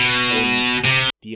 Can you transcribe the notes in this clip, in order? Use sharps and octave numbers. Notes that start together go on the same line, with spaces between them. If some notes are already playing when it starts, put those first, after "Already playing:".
Already playing: B2
C3